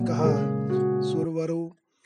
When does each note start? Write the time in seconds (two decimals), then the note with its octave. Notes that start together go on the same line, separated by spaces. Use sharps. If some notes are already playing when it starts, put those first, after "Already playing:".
Already playing: A#2 F#3 A#3
0.19 A#4
0.24 C#3 G#3 G#4
0.70 F#4